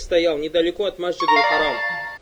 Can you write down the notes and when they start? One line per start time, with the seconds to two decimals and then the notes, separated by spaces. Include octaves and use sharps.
1.20 C#6
1.28 A#5
1.36 F5
1.44 D5
1.51 A5